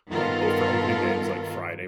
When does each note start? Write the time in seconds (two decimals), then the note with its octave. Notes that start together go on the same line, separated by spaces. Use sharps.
0.10 G2 D#3 B3 F4 A4 A#4